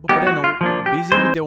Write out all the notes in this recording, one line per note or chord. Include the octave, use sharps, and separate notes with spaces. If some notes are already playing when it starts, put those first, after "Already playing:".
G3 B3 D#4 G4
F#4
F4
F3 A#3 D4
G4
E3 G#3 C4 D#4 C5